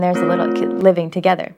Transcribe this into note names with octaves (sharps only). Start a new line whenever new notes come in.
A3 C4 F4 A#4 C#5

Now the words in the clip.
there's a little kid living together.